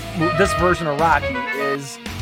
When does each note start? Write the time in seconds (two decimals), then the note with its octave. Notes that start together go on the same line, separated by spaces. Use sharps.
0.21 D#5
0.34 E5
0.49 D#5
1.22 C#5
1.34 B4
1.47 A4
1.60 D#5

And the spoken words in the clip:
this version of Rocky is